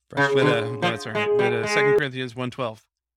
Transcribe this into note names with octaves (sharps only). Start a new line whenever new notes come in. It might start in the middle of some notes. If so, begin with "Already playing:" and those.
C#3
D3
F3
G#3
G3
G#3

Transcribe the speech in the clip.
But uh no, that's all right. But uh Second Corinthians 112.